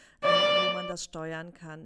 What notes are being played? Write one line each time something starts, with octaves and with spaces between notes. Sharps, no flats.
D5